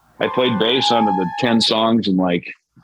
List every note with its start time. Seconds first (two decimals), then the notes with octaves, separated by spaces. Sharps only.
0.20 G4 B4 C5 A5 B5 C6
0.73 G#5 A5